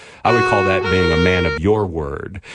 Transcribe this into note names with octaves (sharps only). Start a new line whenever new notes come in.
F#4
A#4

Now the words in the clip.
I would call that being a man of your word.